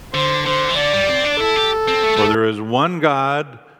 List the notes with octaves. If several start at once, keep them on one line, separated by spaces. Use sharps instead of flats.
D3 C5
D3 C5
E3
D3 D5
G3
C4
D4
E4 A4
G4
C4
A3
A3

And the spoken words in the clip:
Oh, for there is one God